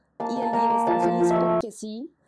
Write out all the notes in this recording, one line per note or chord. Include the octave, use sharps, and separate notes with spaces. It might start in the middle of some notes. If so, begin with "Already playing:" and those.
A#3 A5
A#3
A5
A#3 A#5
A#3
F3 A5
F3
F3
E5
A3